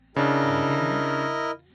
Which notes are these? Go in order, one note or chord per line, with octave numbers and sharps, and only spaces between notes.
C#3 D4 E4 A#4 D#5